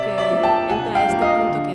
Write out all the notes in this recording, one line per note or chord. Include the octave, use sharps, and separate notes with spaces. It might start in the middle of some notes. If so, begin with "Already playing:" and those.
Already playing: C3 D5 E5
D5 E5
F3 A#3
G5 A5
C3 F#5 G#5
F5 G5
F3 A#3
D#5 F5
D3